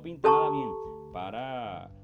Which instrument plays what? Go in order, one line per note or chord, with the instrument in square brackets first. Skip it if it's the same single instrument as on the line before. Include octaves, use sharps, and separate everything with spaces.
[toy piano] G4 A4 A5 A#5 C#6